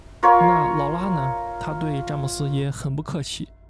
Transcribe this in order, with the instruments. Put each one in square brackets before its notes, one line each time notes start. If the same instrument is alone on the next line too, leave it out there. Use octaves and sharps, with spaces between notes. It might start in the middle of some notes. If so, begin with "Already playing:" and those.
[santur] F4 A#4 C#5